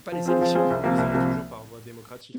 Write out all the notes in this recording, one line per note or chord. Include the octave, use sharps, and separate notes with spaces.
F3
C4 F4 G#4 C5
F3
C4 F4 G#4 C5
C2
C3 F3 A#3
C2
C3 F3 A#3